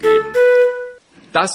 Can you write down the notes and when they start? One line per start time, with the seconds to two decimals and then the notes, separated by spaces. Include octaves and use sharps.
0.03 A4
0.35 B4